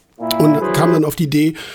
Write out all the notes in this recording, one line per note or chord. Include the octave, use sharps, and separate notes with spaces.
A#2 E4
F#3 E4 G#4 B4 C5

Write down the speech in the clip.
und kam dann auf die Idee,